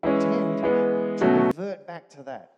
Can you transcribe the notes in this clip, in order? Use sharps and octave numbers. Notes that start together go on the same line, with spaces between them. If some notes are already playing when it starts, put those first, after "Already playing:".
E3 G#3 C#4 E4
E3 G#3 B3
B2 F#3 A3 C#4 F#4